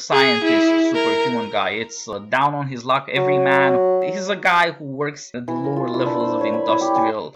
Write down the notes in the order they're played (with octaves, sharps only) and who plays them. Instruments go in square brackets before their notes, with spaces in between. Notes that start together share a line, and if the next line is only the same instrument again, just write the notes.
[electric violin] G#4
E4
A#4
[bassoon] F#3
[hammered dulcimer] E3
A#4
F4
E4
D4
C5
C#5
B5
E4
G4
G#5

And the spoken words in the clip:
scientist, superhuman guy. It's uh, down on his luck, every man. He's a guy who works at the lower levels of industrial